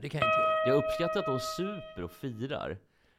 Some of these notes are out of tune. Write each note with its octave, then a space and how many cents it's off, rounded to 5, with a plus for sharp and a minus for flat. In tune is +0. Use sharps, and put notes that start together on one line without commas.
D#5 +30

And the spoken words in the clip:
Det kan jag inte göra. jag uppskattar att de super och firar.